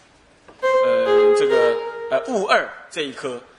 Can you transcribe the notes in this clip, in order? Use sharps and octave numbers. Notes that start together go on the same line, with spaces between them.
C5
G#4
A#4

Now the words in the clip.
嗯，这个呃物二这一颗